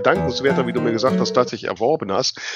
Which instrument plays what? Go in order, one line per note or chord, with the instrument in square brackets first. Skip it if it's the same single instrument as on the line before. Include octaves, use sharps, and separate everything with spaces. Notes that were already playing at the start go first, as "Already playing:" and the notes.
Already playing: [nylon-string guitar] B4
E2
C3 F3
D#3 C5
F#3 A3 A#4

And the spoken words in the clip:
dankenswerter, wie du mir gesagt hast, tatsächlich erworben hast.